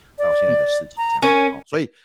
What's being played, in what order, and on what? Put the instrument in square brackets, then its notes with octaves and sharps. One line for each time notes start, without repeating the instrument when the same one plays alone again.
[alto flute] D5
A#5
[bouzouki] C#4 [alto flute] A#4